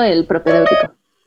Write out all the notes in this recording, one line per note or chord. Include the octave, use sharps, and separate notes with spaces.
C#5 D5 E5
D#5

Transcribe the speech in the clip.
el propedéutico.